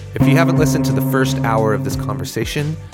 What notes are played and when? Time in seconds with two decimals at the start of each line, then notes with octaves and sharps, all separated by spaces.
0.20 C#3 C4